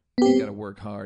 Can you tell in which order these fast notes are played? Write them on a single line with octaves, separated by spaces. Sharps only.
B3 G4 C4